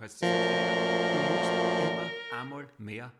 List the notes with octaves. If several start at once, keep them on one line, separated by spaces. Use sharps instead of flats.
F#2 A#2 F3 A3 A#4